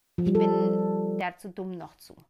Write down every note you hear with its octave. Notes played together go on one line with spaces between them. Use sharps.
F3
G3
A4